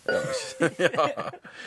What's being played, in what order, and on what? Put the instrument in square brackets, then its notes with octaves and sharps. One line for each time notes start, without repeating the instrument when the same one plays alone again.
[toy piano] C5